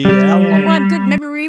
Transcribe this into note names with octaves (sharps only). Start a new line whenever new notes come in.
G3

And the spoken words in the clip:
Yeah. One good memory.